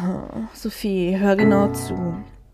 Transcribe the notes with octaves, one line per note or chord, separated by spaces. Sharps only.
F#2 B2 A3 A4 B6